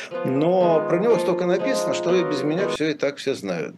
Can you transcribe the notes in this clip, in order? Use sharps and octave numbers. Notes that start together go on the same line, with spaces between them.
F3 B3 F4
D#3 G#3 B3 F4
F3 A#3 F4
F3 G#3 D#4
F#3 B3 F4 A#4
D#3 G#3 B3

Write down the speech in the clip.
Но про него столько написано, что и без меня все и так все знают.